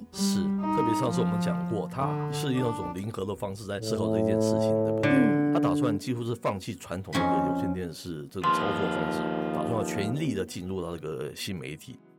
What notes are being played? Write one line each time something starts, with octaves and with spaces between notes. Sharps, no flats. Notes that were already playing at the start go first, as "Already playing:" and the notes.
G3
D#4
F3
D3
D4
A2
D3
F2 C#4 D#4 B5
D#2 F3 F4 B4 C6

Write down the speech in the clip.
是，特别上次我们讲过，它是用一种零和的方式在思考这一件事情，对不对？嗯，他打算几乎是放弃传统这个有线电视这种操作方式，打算要全力的进入到这个新媒体。